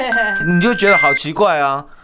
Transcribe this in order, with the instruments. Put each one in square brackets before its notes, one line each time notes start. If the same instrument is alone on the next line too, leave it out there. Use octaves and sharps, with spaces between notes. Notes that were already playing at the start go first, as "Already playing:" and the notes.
[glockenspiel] G6
C7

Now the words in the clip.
你就觉得好奇怪啊！